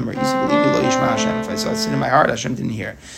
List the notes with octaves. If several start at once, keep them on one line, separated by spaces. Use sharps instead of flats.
C4
D4
C4
A3
A3